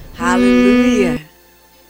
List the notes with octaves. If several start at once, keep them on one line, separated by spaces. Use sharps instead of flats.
B3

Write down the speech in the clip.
Aleluia.